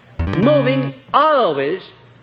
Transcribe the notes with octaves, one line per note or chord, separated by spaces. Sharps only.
E2
G2
D3
C#3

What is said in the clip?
moving always